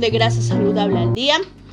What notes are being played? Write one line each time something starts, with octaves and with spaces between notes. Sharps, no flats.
A#2
F#3 B3 D4
A#2